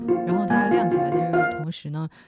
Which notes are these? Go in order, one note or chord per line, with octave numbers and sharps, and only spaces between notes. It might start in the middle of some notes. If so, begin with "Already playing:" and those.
Already playing: A#3
F4
F4
A#3 G#5
F4
F4
F4
F4 F5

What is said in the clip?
然后它亮起来的这个同时呢，